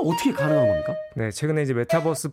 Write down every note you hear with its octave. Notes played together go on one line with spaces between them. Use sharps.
A#5
C#5
D#5
E5